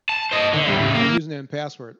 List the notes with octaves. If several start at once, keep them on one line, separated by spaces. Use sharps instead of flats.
A5
C5 D#5
D3
E2 G3
A2 C#3
A#3